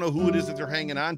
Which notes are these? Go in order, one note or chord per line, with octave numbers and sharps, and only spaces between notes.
G3 F#4 E5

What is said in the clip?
know who it is that they're hanging on